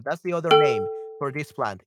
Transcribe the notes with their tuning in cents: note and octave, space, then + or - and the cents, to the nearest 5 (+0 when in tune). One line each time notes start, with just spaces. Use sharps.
A4 +0 G5 -15 E6 +45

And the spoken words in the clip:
That's the other name for this plant.